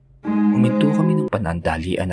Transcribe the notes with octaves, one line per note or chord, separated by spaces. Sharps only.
G#3 D#4
G#3 C5
F#4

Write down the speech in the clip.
Huminto kami ng panandalian